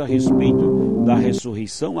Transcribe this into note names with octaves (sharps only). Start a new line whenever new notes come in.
C3
C2
C3
C2
A3
A#2
C2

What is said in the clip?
a respeito da ressurreição,